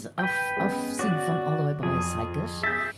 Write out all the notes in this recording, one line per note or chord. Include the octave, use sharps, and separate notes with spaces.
B4 G5
G#3 B3 C#4
F#4 C#5 D5
F2 G#4
G#4 E5 G6 A6